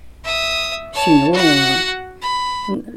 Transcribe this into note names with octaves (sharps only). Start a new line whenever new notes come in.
E5 D#6
C#5 A5
F#4 F#5
B5